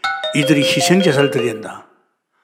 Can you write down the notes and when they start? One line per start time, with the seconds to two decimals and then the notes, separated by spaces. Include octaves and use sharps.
0.04 G5 E6 F#6
0.24 D#5
0.43 C5
0.62 C5
0.80 F5
1.00 C5
1.19 A4
1.38 A4